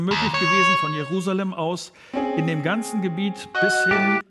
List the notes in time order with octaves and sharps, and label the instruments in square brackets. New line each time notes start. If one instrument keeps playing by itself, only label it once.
[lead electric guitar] D#2
C#5
[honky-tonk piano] C4 C#4 G#4
[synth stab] F#4 D#5 [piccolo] F#6
[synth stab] A2 A5 D6 [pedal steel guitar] G4